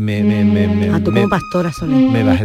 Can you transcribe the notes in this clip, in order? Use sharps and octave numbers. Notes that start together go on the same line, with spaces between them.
G#3
D#6
C4